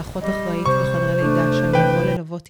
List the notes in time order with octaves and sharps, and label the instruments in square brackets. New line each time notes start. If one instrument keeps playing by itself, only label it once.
[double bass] G3 [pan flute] D#5
[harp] C3 [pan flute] C5 [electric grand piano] C#6
[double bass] A3 D4
[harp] E3 G#3 [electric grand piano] B4 G5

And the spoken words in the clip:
אחות אחראית בחדרי לידה, שאני אבוא ללוות